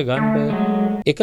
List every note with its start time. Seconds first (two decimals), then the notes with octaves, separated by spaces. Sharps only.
0.17 A3
0.50 F#3 G#3